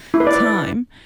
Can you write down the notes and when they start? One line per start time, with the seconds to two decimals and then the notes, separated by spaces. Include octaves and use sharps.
0.14 E4
0.20 B4
0.27 D5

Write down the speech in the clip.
time.